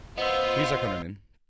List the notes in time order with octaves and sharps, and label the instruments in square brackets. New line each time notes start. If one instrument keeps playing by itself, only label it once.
[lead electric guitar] B3 [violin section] F4 [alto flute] C5 [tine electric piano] D#5 E6